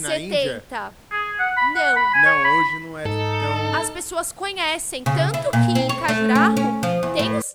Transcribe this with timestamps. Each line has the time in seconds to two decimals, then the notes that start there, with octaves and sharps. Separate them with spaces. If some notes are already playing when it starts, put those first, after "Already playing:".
1.11 G#4
1.39 F#5
1.57 B5
1.75 F#5
1.96 B5
2.14 G#5
2.26 C#5
2.44 B5
3.06 G#2 D#4 A4
5.06 C#3
5.34 E4
5.53 A#2
5.75 C4
5.89 C#5
6.08 A3
6.35 C#4
6.57 C#4
6.83 F3
7.03 E2
7.19 A2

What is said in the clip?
na Índia? 70. Não. Não, hoje não é tão... As pessoas conhecem, tanto que em Cajuraho tem os